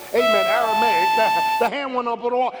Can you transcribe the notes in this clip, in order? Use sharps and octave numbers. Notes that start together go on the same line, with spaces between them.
E5
A5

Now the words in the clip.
Amen. Aramaic. The, the, hand went up on the wall.